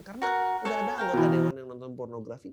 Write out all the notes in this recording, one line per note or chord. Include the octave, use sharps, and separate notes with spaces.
F#4 A#4 F#5
A4 C#5 G#5
A#4 F5 G5
B2 E3